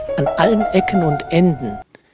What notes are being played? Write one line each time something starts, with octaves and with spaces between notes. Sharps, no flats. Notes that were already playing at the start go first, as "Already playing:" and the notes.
Already playing: D#5
C#5
E5
E5
F5
F#5
F5
F#5
F5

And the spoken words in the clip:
an allen Ecken und Enden